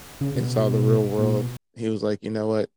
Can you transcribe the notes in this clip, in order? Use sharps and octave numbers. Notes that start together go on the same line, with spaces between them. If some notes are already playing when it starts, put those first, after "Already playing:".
C#3
B2
A#2
B2